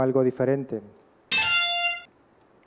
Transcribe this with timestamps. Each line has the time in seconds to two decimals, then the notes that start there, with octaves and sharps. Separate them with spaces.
1.33 C5
1.38 A5
1.43 F5